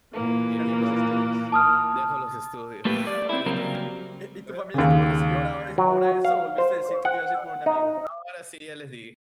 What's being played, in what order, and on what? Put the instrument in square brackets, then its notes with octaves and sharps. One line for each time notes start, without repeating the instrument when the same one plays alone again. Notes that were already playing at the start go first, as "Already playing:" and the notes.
[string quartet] A#2 E3 A#3
[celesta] A5 D#6 F6
[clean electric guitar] A3 A#3 G4 B4
D5
C4 E4
C#3 F#3 G3 A#3 C4 A#4
[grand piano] D#2 C#3
[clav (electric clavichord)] F#3
F5
C5
F#5
D#4